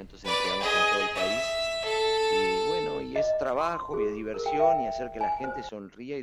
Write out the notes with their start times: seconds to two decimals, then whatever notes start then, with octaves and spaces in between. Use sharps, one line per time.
0.24 B4 D5
0.60 G#4 D#5
1.15 E5
1.85 A4
3.16 D#5
3.60 C6
3.94 G#4
4.34 A#4
4.46 G5
4.60 E5
5.21 G#5
5.44 C5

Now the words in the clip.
Entonces entregamos en todo el país. Y bueno, y es trabajo y es diversión y hacer que la gente sonría y